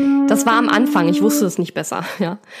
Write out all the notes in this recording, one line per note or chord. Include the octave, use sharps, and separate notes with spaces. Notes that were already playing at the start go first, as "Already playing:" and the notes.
Already playing: C#4
D4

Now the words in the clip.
das war am Anfang, ich wusste es nicht besser, ja.